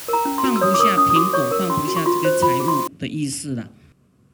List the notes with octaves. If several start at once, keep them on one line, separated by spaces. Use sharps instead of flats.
A#4 A#5
C#4
C6
F#4
E6
C#5 D#6
D6
A#4 D#6
C#4 D#6
D#6
F#4 D6
C#5 C#6
A#4
C#4 C6
F#4
C#6
F4 C6
C5
F4 B5
G#4
C6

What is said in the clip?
放不下苹果，放不下这个财物的意思了。